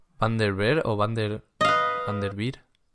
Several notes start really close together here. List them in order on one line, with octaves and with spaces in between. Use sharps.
D#5 F5 B4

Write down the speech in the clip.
Van der o Van der, Van der Beer,